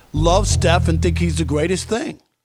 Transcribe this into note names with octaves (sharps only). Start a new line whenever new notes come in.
G1
E1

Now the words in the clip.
love Steph and think he's the greatest thing.